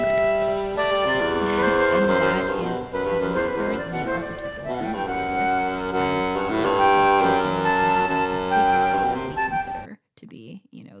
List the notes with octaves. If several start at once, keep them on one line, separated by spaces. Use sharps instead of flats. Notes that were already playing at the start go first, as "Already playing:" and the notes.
Already playing: G3 E5
A3 D5
G3
C3
E2
B4
C5
E2
F#2
F#2
F#2
G2
B2
F#2 B4
G2
F#2
E2 C5
B4
E2
C5
F#2
D5
B2 F#5
A2 C5
D5
D5
E5
B2
F#5
A2 G5
G2 G5
F#2 F#5
F#2 F#5
G2
A2
G2
G5
F#2
A5
F#2
G5
G2
B2
C3
A5
G5
G5